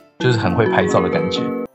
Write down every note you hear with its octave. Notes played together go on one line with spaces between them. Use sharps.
F#3 E4
A#3 C#4
F#3 F#4
G#4
A#3 C#4
A#4
F#3 B4
A#3 C#4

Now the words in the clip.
就是很会拍照的感觉。